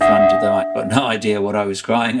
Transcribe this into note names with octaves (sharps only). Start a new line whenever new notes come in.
D4 E5 F#5 D#6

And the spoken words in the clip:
front of them. I've got no idea what I was crying